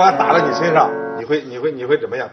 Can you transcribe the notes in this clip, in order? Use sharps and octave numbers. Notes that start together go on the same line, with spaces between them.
B3
C#3
A3
F#3
A#2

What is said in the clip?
我要打到你身上，你会你会你会怎么样？